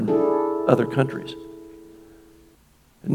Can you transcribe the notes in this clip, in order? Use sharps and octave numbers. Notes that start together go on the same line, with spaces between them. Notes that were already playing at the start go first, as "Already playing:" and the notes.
D4 E4 G#4 A4